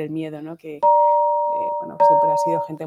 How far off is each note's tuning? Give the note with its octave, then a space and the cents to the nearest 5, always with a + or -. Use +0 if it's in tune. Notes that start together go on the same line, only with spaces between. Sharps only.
D5 +10 A#5 +15
D5 -20 A#5 -5